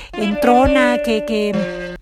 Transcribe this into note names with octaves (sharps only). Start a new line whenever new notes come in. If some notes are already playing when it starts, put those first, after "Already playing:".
F4
E4
D4
C#4
D4
D4
F3